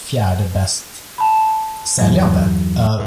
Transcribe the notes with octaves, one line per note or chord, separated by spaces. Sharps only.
A5 B5
E2 G2 E3 F#3